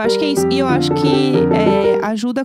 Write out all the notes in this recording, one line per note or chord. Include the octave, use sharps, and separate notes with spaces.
G3 A#4
F2 G4
D3 F4
A4
D3 A4
G4
F2 A#4
A4
G3 A4
A#4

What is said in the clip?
acho que é isso. E eu acho que é, ajuda